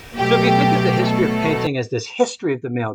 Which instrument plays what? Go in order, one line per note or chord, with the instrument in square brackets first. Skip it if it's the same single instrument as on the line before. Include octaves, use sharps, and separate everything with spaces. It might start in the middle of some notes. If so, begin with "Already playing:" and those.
[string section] B2 F#3 A3 G4
A4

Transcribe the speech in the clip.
So if you think of the history of painting as this history of the male